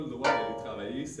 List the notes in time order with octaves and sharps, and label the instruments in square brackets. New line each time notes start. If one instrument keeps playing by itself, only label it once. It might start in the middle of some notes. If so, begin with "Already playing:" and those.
[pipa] C#3 A#4 B4 D5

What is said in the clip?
le droit d'aller travailler si